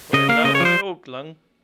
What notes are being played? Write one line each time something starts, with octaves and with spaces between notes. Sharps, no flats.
C#3 D#5
A#3 F5
C#3 D#5
C#5
F3
C5